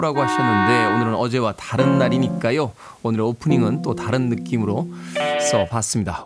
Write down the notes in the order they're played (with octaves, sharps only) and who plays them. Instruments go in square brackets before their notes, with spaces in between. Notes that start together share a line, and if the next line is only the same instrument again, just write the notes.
[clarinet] D#4 [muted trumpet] F#4
[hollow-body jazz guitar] D2 F3 C#4 C5
[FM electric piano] F3 B3 F4
[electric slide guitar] D5 F#5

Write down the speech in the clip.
라고 하셨는데, 오늘은 어제와 다른 날이니까요. 오늘의 오프닝은 또 다른 느낌으로 써봤습니다.